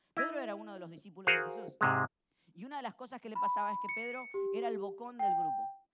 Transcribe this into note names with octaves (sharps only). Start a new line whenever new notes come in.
E4 D#5
F#4 G#4 A#4 C5 F5 F#5
G#2 C3 G#3
B5
C#7
G4
G5